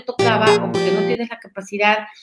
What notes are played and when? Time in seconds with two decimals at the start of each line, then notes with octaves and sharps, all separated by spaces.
0.19 A#2 F3 G4
0.47 G#4
0.74 A#2 F3 G4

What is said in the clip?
tocaba o porque no tienes la capacidad.